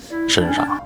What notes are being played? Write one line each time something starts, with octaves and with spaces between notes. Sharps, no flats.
E4
D4
C#4
D4